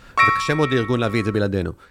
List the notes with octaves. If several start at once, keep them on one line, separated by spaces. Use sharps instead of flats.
C#6 E6 A#6 D7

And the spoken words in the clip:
וקשה מאוד לארגון להביא את זה בלעדינו.